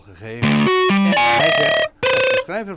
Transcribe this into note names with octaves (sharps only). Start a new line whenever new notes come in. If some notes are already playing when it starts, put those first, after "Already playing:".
D3 A3
F#4
G3
D5 G#5
D#5 E5
B4 C5